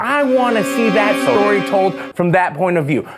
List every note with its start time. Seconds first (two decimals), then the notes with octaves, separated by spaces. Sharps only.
0.25 C4 C#4 G4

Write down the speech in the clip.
I want to see that story told from that point of view.